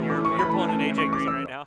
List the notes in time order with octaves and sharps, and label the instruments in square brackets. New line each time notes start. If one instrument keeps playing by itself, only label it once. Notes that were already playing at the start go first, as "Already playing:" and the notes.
Already playing: [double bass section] E3 A3 C#4
[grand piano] D6
C#6
B5
B5
A5
A5
C#6
D6
E6